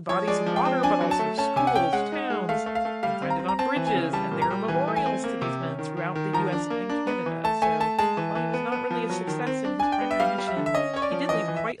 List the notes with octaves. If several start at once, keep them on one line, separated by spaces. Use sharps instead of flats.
F3 C#5
G#3 D5
F3
G5
C4
D4 G#5
F#3
A5
A3
C#4 A5
C3 G#5
F#5
C#4 G5
G#3 F#5
D#4
G#3
A3 F5
A3
F5
A3
G3 F5
C4
A#5
C4
A#5
C4 A5
E3
G#5
C#3
G3 A5
A#2
A#5
G3
E3 G#5
A3
G#5
C4
A#3
C3
C#4
D#3
D#3
D#3
F3 A#5
D4
A#3
D4
B3
E3
A3 A5
A3 G#5
A3 A5
G#3 A5
E3
E3
B3
B3
F3
F#3
D#3
C4
D4
D4 G#5
G5
B3
E5
G3 F5
G3
E5
D3
E5
C#4 D#5
C#4 C#5
D5
F3
E3 D#5
E3
E5